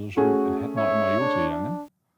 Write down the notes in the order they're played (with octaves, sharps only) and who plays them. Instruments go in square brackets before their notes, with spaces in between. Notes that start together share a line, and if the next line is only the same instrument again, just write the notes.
[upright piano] A3 C#4 G#4 [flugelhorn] F#4
[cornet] C#5 [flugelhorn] E5
[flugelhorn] D4